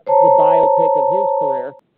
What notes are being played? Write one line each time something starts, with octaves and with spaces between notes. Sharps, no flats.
C5 C#5 A5 A#5